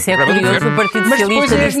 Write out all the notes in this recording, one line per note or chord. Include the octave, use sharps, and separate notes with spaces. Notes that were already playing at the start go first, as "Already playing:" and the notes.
A#5
G#5
B2
D3
D6
F#4
A#5
C#6
D#2